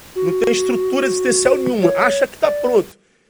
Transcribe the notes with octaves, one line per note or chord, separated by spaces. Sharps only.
F#4
C#5
D5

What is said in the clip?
Não tem estrutura existencial nenhuma. Acha que está pronto.